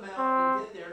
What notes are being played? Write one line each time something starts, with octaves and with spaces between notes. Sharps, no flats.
C4